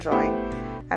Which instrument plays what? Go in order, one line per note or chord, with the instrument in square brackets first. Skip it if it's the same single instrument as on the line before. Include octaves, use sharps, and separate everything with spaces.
[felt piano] A3 B3 E4 G4 C5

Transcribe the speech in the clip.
drawing. I